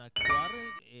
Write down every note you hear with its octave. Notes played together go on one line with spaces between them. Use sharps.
D6 A#6 C#7 F#7